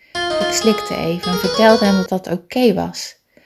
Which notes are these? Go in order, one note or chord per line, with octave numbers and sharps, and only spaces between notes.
F4
D#4
F4
G#4
G#4
A#4
B4
C#5
B4
A#4